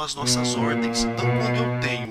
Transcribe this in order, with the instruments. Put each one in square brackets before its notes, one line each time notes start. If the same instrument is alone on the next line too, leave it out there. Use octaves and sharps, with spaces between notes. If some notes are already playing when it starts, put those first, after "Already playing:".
[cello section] B2
A#2
B2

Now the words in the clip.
as nossas ordens. Então, quando eu tenho